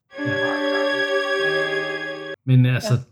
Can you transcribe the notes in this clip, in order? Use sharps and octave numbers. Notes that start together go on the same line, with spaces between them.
D4 G4 C#5 G#6
D#3 G#4